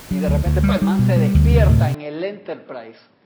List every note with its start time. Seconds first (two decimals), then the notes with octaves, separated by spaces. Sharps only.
0.11 F#3
0.28 D2
0.46 D2
0.64 G3
0.82 G3
0.99 B2
1.16 G3
1.34 D2
1.51 C3
1.69 A2